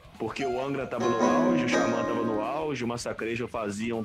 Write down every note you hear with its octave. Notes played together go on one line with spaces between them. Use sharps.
F5
F#3 F4
E2 G#2 B4 C#5 C6
F3 C#4 D#4 A#4 C5 D#5